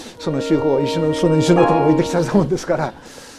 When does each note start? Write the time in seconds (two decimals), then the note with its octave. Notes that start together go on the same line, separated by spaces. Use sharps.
0.18 C#4 D#4 A#4
1.56 F4 G#5